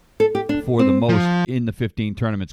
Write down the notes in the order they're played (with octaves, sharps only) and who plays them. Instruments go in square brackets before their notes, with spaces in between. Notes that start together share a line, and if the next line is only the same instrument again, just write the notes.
[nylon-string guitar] A4
G4
D4
C4
[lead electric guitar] F3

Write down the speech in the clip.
for the most in the 15 tournaments.